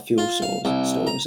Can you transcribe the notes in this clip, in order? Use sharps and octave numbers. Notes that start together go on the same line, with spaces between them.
F4
F5
C2
A#5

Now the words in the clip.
fuel source, stores.